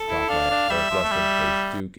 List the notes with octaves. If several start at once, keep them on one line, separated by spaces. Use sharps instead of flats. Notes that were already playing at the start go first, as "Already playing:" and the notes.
Already playing: A4
E4
D4 F5
D4
G3 E5
F3
A3
G3